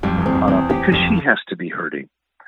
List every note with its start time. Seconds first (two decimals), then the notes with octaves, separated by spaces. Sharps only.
0.03 F2 G3
0.18 E2
0.26 C4
0.33 F2
0.48 E2 C4
0.70 G4
0.92 F2 G4